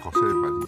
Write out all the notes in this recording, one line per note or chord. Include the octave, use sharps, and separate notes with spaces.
F4 D#6
F4